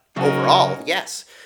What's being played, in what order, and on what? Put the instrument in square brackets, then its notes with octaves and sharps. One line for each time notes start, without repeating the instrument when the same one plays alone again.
[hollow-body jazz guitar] C#3 F#3 [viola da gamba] C#4 D#4 [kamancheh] F#4 A#4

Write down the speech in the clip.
overall, yes.